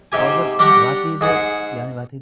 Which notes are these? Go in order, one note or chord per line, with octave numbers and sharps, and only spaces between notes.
G#2 C3 G4 G#5
G3 D4 G4 F#5 A#5 C#6
G#2 G#4 F#5